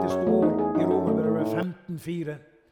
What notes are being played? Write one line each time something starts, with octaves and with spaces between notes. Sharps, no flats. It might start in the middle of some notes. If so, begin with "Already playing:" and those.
Already playing: F#2 G#4
C#5
E2 A3
D#4
G#4
F#2 D#4
A4
A3
A2 A3
D#4